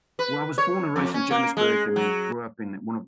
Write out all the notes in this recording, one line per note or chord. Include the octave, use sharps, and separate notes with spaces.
B4
C#5
F2
C#4
A#3
G#3
F#3